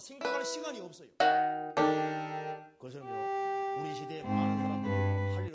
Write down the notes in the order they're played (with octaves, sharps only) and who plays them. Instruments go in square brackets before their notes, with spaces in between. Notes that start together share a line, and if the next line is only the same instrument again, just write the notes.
[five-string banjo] E4 B4
D#3 F#4 F#5
[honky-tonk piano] D#3 A4 [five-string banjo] D4 G4
[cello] G4
G#2 C4
G2 B4